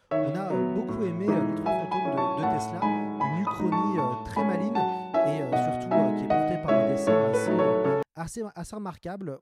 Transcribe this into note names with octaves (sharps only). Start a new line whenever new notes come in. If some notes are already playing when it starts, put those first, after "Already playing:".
D#3 C#5 E5
F#3 B3
A2
E3 G#3 D#4
F#3 E5 G#5
G#5 B5
C#4 E4
A5 C#6
A2 F#5 A5
G#3 D#4 G#5 B5
A2 G#5 B5
B5 D#6
G#3 D#4
A5 C#6
A2 A5 C#6
G#3 C#4 G#5 B5
F#3 F#5 A5
C#4 E4 E5 G#5
B2 D#5 F#5
G#3 D#4 E5 G#5
D#3 D#5 F#5
G#3 C#4 E4 C#5 E5
A2 A4 C#5
B4
F#3 A3 D#4
A4 C#5
C#3 A4 C#5